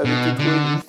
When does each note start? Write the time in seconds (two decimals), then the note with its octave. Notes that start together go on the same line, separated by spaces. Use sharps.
0.05 B2
0.39 D3